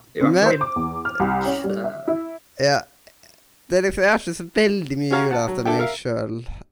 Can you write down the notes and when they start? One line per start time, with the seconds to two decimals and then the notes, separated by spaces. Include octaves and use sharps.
0.21 C4
0.46 C5
0.61 D6
0.76 E2
1.05 F6
1.20 C2
1.46 C#4
1.64 G3
1.84 E5
2.08 E4
5.11 C#4 F#4 G4 C#5 F5 A#5
5.31 F#5 A5
5.48 F#3
5.65 D4 A4 E5 G5
5.79 A#4 E5 F5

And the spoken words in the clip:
i hvert fall det, Ja. Det er liksom, jeg har ikke så veldig mye julestemning sjøl